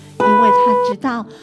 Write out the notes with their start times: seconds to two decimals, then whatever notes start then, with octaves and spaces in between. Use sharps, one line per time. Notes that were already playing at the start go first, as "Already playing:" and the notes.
0.20 B4